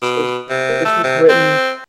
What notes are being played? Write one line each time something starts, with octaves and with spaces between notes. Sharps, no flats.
B2
C3
A3
C3
C4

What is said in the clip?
it's, it's just written.